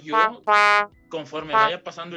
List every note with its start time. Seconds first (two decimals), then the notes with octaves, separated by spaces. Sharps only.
0.13 A3
0.48 G#3
1.54 A3